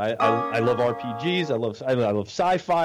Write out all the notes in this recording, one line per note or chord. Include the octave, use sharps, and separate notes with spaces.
A#3 C#4 D#6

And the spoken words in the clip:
I, I, I love RPGs. I love I, love sci-fi.